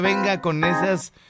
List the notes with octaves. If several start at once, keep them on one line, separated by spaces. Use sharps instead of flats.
C4 F4 B4
C4 D#4 G#4 C5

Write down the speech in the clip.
venga con esas